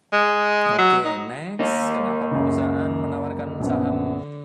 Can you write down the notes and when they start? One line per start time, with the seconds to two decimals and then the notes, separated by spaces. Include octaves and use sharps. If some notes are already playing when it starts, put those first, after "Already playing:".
0.13 G#3
0.78 F#3
1.05 D#4
1.59 A#3 D#4
2.31 C#2 F#2
3.60 A#1 F#2 B3